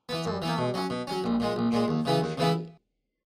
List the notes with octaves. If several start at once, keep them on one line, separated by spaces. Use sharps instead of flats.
E3 B3
F#2
E3 B3
B2
F#3 C#4
B2
F#3 C#4
A#1
A#2 G#3
A#1
A#2 G#3
D#2
C#3 E3 B3 E4
D#2
C#3 E3 B3 E4